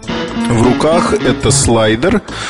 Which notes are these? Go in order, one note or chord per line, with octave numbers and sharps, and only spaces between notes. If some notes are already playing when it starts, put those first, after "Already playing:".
F#3 A#3 E4 B4
A#3
C#4 G#4
A#3
C#4 G#4
C#3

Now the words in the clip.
в руках. Это слайдер.